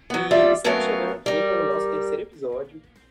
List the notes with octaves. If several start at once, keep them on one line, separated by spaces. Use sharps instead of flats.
F#3 B3
G3 F4 D5 E5
F#3 A3 B3 C#4 A#4 F5
G3 A#4